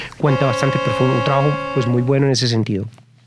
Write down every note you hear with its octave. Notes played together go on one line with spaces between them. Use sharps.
C#4 C5